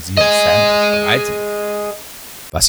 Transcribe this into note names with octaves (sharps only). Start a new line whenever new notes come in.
G#4 D#5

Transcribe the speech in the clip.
sie und Sanders, bei weitem nicht. Was